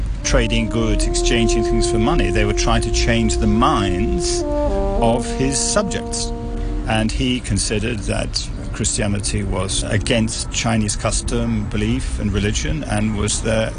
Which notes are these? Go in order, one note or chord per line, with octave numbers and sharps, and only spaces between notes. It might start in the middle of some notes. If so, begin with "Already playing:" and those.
D4
D#4
F4
F4
D4
G3
A#3
A#3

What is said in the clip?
trading goods, exchanging things for money. They were trying to change the minds of his subjects. And he considered that Christianity was against Chinese custom, belief, and religion and was there,